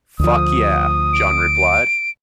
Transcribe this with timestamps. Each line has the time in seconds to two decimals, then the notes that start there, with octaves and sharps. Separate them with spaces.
0.20 D2 F3 D#6
1.13 D7